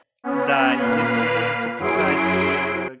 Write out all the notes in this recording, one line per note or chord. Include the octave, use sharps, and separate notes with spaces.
B3 C#4
A#2 A#3 B4 F5
F#2 F#3 E4 G#4 C6 D7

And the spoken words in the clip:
Да, и если вы будете писать э,